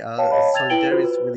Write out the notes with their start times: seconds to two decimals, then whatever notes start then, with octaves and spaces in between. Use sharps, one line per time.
0.17 B4 C#5 F5 G5 A5
0.31 C#5 D#5 F5 A5 B5
0.53 G5 A5 E6 G#6 A6 F7
0.70 E4 B4 G5 D7 F#7 G7
0.91 F4 F#4 C5
1.04 B4